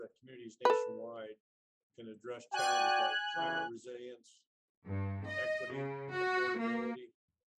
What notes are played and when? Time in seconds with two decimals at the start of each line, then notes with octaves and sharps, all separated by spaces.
0.65 A4 B4
2.54 F#4 D5 G5 G#5 F#6
3.36 F2 C#3 E3
4.87 G2
5.27 D#5
5.74 C#3
6.13 F#4
6.59 A#3